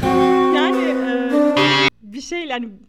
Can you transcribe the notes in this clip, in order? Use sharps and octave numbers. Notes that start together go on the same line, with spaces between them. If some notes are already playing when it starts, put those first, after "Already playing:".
C4 F#4
B4
D4
C#3 G4